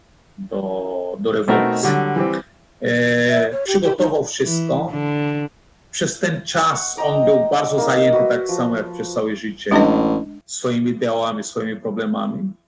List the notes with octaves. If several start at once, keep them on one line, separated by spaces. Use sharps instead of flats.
B2 A3 C4 D#4 F#4 A#4
D3 F#3 G3
E3 G3 C4
E5
C#5
G4
G4
D#4
E3
D3
F#5 C#6
D#5 G5 A#5 D6
A#3 D#4
F#4 B4 E5
F3
A1 G#3 D4 D#5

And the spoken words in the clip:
do, do rewolucji. E, przygotował wszystko. Przez ten czas on był bardzo zajęty, tak samo jak przez całe życie, swoimi ideałami, swoimi problemami.